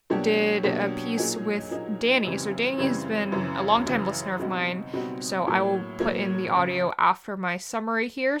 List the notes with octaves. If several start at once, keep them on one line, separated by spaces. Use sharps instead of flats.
B2 F#3 A#3 D4 G4
B2 F#3 A#3 D4 G4
A#2 F#3 A#3 D#4 G#4
A#2 F#3 A#3 D#4 G#4
F#2 C#3 E3 G3 C4
F#2 C#3 E3 G3 C4
F#2 C#3 E3
F#2 C#3 E3
B2 G3 C4 D#4 F#4
B2 G3 C4 D#4 F#4
A2 F#3 A#3
A2 F#3 A#3
F2 C#3 F3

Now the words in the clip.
did a piece with Danny. So Danny has been a longtime listener of mine, so I will put in the audio after my summary here.